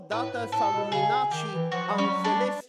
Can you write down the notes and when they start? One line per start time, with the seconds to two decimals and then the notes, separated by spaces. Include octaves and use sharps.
0.11 A2 B4
0.32 G#2
0.52 A2 A4
0.72 B2
0.92 C#3 G#4
1.31 D#3 G4
1.52 E3
1.71 F3 F#4
1.92 G3
1.98 C#4
2.07 G3
2.11 F#3
2.24 D4
2.31 G3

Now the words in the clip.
dată s-a luminat și a înțeles